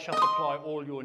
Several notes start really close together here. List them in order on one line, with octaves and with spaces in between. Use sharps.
D#5 D#6 C6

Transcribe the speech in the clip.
shall supply all your